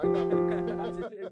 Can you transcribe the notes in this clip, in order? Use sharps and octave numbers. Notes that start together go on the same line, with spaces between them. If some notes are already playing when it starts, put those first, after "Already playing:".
F3 G4
F3 G4